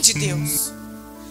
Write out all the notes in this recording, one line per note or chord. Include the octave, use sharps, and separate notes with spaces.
D3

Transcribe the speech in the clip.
de Deus.